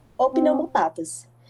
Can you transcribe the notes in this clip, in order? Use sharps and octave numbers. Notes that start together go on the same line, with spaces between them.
C4